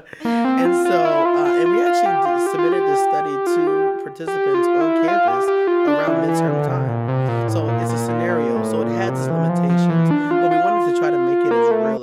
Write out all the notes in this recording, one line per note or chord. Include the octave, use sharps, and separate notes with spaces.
A#3
C4
F4
F4
E4
F4
F4
F4
F4
G4
F4
G4
F4
G4
F4
G4
G4
F4
E4
F4
G4
G4
F4
D4
E3
E3
D3
C3
A#2
C3
A#2
A2
A#2
A#2
A#2
A#2
A2
A#2
C3
E3
F3
F3
E3
D4
F4
F4
A#3
A3